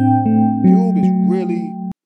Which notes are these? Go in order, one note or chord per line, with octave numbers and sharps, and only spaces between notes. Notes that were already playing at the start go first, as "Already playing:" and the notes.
Already playing: A2 C4 D4 G5
A3
F#3
F#3